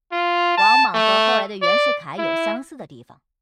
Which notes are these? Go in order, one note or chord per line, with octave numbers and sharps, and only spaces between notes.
F4
A5
A3
D5
E4